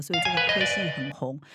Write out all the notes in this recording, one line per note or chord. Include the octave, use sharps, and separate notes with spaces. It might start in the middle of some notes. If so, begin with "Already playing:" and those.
F5
G#5
B4
D#5
D5